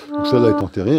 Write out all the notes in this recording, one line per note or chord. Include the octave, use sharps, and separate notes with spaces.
D4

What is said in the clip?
Donc cela est enterré.